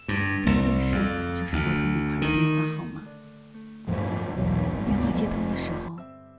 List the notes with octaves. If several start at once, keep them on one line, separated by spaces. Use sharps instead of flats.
G2
C2
F2
D2
D#3
D1 G2 F3
A#1 E2 B2 F#3
G#1 G#2
C#2 G2 C3 B3
F1 F3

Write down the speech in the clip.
第一件事就是拨通女孩的电话号码。电话接通的时候，